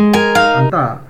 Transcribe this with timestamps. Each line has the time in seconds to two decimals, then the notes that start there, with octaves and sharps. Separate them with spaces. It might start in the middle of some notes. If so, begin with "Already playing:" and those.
Already playing: G#3
0.13 A#4 G#5
0.35 D#4 F5